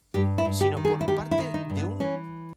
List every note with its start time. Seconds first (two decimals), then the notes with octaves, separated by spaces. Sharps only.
0.14 G2 G4
0.38 E4
0.45 G2
0.61 G4
0.77 D#3
0.85 G#4
1.01 E4
1.08 D#3 G4
1.31 E4
1.39 D#3
1.54 D#4
1.70 G2
1.77 B3
2.00 E3 C#4